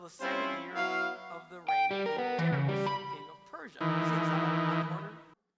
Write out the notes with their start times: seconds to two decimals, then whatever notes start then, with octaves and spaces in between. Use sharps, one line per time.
0.21 G3 C4 C#4 E4 F4 C5
0.75 F#3 B3 E4 F5
1.69 G5
1.91 G3
2.06 A#4
2.18 B3
2.38 E3
2.52 C#3
2.68 G3
2.86 B5
3.81 D#3 E3